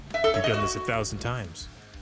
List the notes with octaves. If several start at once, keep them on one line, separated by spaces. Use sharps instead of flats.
E5
A4
C#5
D#5
F#4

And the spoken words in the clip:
you've done this a thousand times.